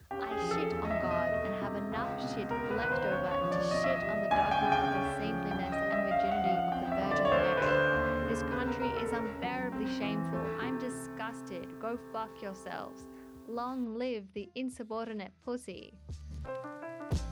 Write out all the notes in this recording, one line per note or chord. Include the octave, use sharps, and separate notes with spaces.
C#4 G4
G#4
F3
A4
E2
D#5
E5
B2
D#5
A3
C3
C#2
B2
B3 A#4
B4
D#3 B4
C5
C#4 C#5
C#5
F3
D5
B2 D#5
E5
D#5
G3
D2 G#5
G5
C#3
G5
C#4
F3
C#4 G5
D#5
G3
E5
C#4 F5
F#5
F3 F5
F#5
C4 G5
E5
D3
D5
C#5
D2 C5
B4
D3 C5
D#2
C#3
B3 B4
A#4
B2 A#4
A4
C#4 A#4
F#3
C4
E3
A3
C3